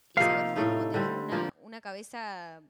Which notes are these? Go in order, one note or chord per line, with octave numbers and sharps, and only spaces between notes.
C3 F3 A#3 D#4 F5
A2 A3 D#4
D3 G3 C4
F3 A#3 F4